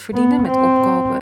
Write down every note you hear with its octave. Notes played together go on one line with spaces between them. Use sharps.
B3
C4